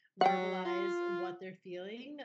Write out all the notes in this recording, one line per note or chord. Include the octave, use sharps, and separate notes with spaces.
F#3 F#5 G5
F4